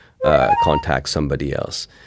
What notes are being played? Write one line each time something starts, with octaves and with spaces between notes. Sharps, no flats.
C5
E5
G5
G#5
A#5